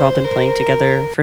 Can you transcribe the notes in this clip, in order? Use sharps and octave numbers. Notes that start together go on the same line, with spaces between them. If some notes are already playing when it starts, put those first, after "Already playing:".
Already playing: C5
A#4